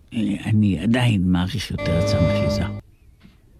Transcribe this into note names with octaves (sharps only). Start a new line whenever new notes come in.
G#1 D4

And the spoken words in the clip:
אה, אני עדיין מעריך יותר את סמך יזהר.